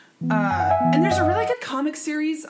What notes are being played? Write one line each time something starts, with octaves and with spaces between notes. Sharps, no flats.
E3 B3
F#2 G#5
F#5
E5 G#5
E3 B3
F#2 D#5 F#5